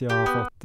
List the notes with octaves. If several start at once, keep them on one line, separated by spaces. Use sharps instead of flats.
G4
B3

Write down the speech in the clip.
jag har fått